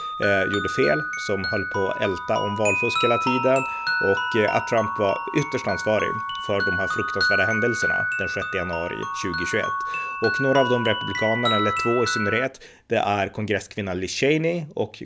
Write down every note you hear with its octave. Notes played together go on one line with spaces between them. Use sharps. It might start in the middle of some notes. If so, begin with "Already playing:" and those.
Already playing: D#6
F#6
D#6
F#6
C#7
F#6
B5
D#6
B5
D#7
E6
A#5
E7
F#6
B5
A#5
C#6
A#5
C#7
F#6
C#6
F#7
F#6
D#6
F#6
C#7
F#6
E7
D#6
A#5
C#6
F#6
C#6
E7
F#6
B5
F#7
B6
E6
E7
F#6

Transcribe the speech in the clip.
eh, gjorde fel som höll på att älta om valfusk hela tiden och eh, att Trump var ytterst ansvarig för de här fruktansvärda händelserna den 6 januari 2021. Och några av de republikanerna, eller två i synnerhet, det är kongresskvinnan Liz Cheney och